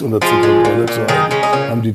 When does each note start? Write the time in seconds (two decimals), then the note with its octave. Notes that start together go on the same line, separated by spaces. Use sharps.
0.21 F3 G#3 F4
0.43 G#3
0.65 A#2
0.88 A#2
1.08 D#3 G#3 D#4
1.31 C#3 G#3 C#4
1.43 D#4
1.53 A#2 C#3 C#4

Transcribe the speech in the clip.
unter Kontrolle zu halten. Haben die